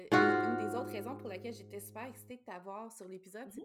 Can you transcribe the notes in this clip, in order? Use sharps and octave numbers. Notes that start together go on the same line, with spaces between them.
G#2 F4 F#4